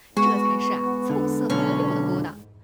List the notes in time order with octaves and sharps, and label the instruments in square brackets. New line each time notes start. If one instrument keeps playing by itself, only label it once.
[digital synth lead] G#3 [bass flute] B3 [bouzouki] F#4
[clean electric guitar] D3
[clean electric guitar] B1 D3 [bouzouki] C#4